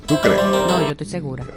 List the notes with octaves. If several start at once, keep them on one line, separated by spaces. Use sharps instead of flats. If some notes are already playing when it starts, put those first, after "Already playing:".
E4 C5
G3 D5
G3 C5
C4 A#4
E4 A4